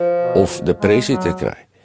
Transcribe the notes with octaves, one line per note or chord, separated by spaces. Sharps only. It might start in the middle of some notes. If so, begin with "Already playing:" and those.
Already playing: F3
B2
G#3
F#3